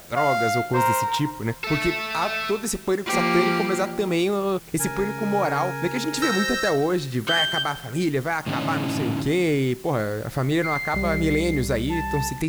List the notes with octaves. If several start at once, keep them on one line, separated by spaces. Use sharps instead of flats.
F5
A#4 C5
A3 A4
F3 A#3 G4
C#3 A#4 G#5
C5 E6 G6 A#6
G6
A2 D3 E3 G#3 C#4 D#4
C7
C2 G3
A5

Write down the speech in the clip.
drogas ou coisas desse tipo, né? Porque há todo esse pânico satânico, mas há também uh, esse pânico moral, né? Que a gente vê muito até hoje, de vai acabar a família, vai acabar não sei o quê, e, porra, a família não acaba há milênios aí, então tem